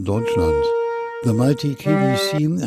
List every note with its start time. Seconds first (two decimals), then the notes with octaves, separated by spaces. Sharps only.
0.16 A#4
1.85 G3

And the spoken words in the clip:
Deutschland. The Mighty KBC